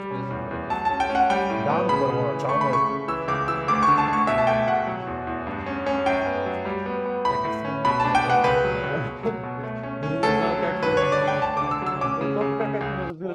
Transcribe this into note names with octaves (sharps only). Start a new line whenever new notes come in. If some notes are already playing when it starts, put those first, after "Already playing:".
Already playing: G3
C#4
E2
E2
F#3 A5
A5
C#4
G5
C#4
F#5
G3 G5
A2
B3
C#3 B5
C#3
E3
A3 C#6
B5
C#3 C#6
C#3
E3 E6
C#2 D6
E3 E6
D2 D6
C#6
D3
A5
D2
C#6
B2 E5
A5
A3 G5
B2 F#5
F#3
E2
E2
G2
C#4
C#4
F#2 G5
B3
F#3
G3
B3
B3
A2 B5
A2
C#4
B2 B5
D4 A5
G5
B3
F#5
C#2 B4
F#3
C#2
B2
F#3
B2
A3
C#4
C#4
D2 A4
F#3
F#3
G2 B4
D4 C#5
D5
D4
G5
D2 A5
D3 D6
E6
F#3 E6
C#4 D6
C#3
C#3
C#3
C#2